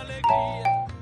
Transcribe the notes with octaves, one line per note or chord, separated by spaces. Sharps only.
A#5
C#5 E5 G5 A5
G5